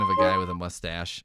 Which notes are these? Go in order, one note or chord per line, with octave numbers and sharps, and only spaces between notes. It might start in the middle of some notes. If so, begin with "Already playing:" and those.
Already playing: C6
D#4 G#4 C#5